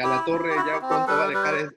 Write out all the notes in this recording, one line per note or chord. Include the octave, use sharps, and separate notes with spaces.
E4 G4
E4
G4
E4 F#4
G4
C4
G4 A4
G3 A4 B4
G3 B4
C5
C#5